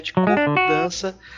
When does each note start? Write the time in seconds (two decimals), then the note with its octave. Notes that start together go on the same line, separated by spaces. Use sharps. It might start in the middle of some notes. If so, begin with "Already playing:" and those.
0.17 F#3
0.27 G#3
0.37 D4
0.47 D3
0.57 F#4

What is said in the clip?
de corpo-dança